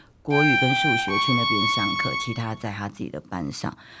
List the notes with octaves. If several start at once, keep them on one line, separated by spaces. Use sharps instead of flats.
G5
C#6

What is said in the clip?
国语跟数学去那边上课，其他在他自己的班上。